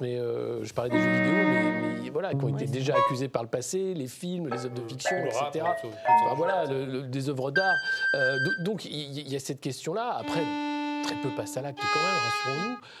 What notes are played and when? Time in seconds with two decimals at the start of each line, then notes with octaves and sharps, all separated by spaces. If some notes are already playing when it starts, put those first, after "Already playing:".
0.92 F#3 D#4
2.33 C#3
2.94 C#5 B5
4.51 A#4 D5 G5
5.05 C#5 D#5 F5 G5
5.66 E5
6.05 D#5 F#5 A#5
6.46 A#4 C#5 D5
7.56 G6
10.21 D4
11.79 G#4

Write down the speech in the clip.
Mais je parlais des jeux vidéo, mais, mais voilà, qui ont été déjà accusés par le passé, les films, les œuvres de fiction, etc. voilà, des œuvres d'art. donc il y, a cette question-là. Après très peu passe à l'acte quand même, rassurons-nous.